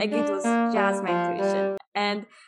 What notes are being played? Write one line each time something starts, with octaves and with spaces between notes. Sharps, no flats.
D4
A#3
G3
F3
G3